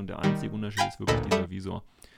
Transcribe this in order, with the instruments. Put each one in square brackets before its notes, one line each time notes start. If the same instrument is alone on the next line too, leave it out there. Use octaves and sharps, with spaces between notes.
[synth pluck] D#3 G3
F5 G5 G#5 B5 G6 A#6
A1 D2 A#2 A4 D#5 B5
G3 A4 E5 B5 D#6 C#7